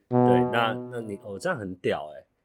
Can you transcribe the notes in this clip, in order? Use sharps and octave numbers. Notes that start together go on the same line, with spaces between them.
B2